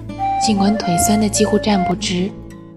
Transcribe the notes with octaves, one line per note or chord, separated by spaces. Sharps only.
G5
G5
F5
D5
F5
D5
F5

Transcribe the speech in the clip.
尽管腿酸的几乎站不直，